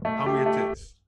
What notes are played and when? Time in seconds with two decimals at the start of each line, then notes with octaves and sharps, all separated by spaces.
0.05 A3
0.26 G4
0.46 A3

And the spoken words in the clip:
calm your tits.